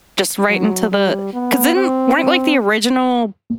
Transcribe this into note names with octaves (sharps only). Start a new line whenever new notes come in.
F#3
G3
B3
C4
C4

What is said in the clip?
just right into the because then weren't like the original